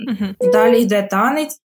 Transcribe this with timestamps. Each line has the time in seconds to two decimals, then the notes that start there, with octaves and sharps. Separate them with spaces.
0.42 B4